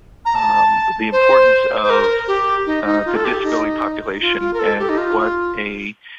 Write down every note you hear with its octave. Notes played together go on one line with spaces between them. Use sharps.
A#5
A5
C5
C5
A#4
G4
D#4
D#4
F4
A4
G4
D#4
F4
F4
A#4
A4
G4
D#4
F4